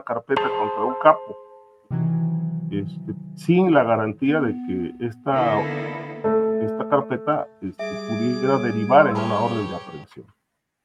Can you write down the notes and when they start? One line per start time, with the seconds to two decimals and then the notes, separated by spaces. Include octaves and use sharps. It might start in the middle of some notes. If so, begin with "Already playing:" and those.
0.37 G#4 C5 A5
1.91 C3 D#3 E3 F#3
4.26 B3
5.32 D3 D#3 A#3 B3 E4 A4
6.24 A3
7.79 G3 G#4 E5 D6
9.15 G4 B4 C#5 A5 B5